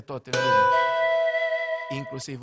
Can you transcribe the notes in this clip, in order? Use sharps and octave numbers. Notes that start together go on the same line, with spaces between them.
B4 C5
E5